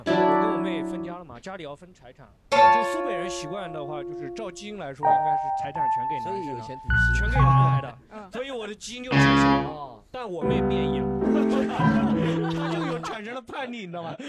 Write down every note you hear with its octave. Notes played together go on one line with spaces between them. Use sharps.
F#3 D4 E4 B5
F4 C#5 A5
D#5 G5 A#5
A5
A#1 F#6
C3 G#5 C#6
C#2 C#3
C#2 G3 B3
A3 C4 D#4 G4
D2 G#2 C#4 B5 G6
E3